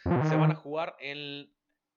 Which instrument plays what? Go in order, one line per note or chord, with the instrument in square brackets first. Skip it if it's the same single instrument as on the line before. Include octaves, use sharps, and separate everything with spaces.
[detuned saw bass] F2
F3
B2
D#3